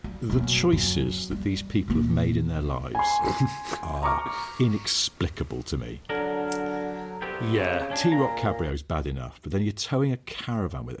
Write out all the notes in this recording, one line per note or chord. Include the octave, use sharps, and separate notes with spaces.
G3
F#2 B2
F#2
G3
A#2 E3
G#5 C6
A#5 C#6 D6 F6
D3 F#3 D4 A#4
C2 B3 C4 G4
C#3
C#4 D4
A#2 A#5